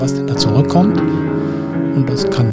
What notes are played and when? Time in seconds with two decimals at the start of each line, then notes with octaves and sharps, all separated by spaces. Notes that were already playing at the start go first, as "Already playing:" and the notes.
Already playing: C#3 F#3
0.35 F#2 E3
0.81 D#3 F3
0.90 E3
0.97 D#3
1.27 D#3 G#3
1.73 C#3 E3
2.08 G#3
2.18 F#2 G3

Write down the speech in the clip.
was denn da zurückkommt. Ja. Und das kann